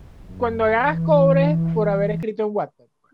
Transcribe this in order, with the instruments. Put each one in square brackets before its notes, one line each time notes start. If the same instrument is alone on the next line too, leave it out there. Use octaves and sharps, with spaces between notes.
[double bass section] F#2
E3